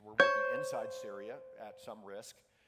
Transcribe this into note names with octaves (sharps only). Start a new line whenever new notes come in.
C5 C#5 G6